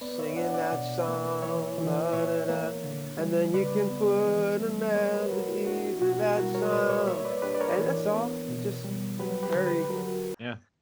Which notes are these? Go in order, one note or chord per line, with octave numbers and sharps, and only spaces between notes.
B3 B4 D5
C#5 E5
D4 D5 F#5
D5 F#5
B2
A#3
E3 C#5 E5
E3
A#2 C#5 E5
A#3
D3
G3
C#3 B4 D5
B3
E3
G3
A#3 A#4 C#5
G4 B4
A#3 F#4 A#4
E4 G4
D4 F#4
E4
B2 F#4
E4 G4
G3 F#4 A#4
A#4 C#5
A#2 B4 D5
C#5 E5
A#3 C#5 E5
B4 D5
D4 G4 B4
D5
A#4 C#5
E3
B3
B2
G3
F#3 G4 B4
G4 B4
D3
G4 B4
F#3 F#4 A#4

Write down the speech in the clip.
singing that psalm. Ba-da-da. And then you can put a melody to that song And that's all. It just, it's very, Yeah.